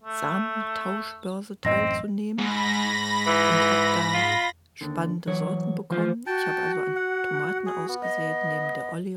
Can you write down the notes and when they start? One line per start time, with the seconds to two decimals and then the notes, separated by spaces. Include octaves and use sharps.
0.04 A3
1.65 A1 F#2 A2 C4 D#5 A#6
2.39 G#2 B5 A#6
3.27 E3
4.14 F4
4.81 D#2 D3
5.27 E3 F#3 C#5
5.90 E3 F3 F4 C5
6.27 F#4 G5 A5
6.96 F#5
7.66 G#4
7.88 B3
8.02 D#5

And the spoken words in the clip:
Samentauschbörse teilzunehmen und habe da spannende Sorten bekommen. Ich habe also an Tomaten ausgesät, neben der Olli